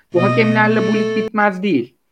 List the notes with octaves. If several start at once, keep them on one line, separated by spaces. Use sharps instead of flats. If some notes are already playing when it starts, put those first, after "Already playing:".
B2 A#3 D#5
A3 A4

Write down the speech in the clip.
Bu hakemlerle bu lig bitmez değil.